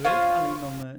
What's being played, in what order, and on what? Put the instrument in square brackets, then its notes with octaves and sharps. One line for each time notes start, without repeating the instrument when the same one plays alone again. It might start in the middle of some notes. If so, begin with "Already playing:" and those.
[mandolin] F4 C5 C#5 C6